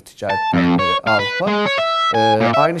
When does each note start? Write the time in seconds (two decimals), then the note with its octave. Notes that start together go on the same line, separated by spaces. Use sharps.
0.30 A5
0.53 F2
0.79 C#5
1.07 F5
1.19 B4
1.48 G#3
1.66 C#5
1.78 E5
2.14 G#5
2.41 A#2
2.54 E5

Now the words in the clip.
ticaret partneri Avrupa. Ee, aynı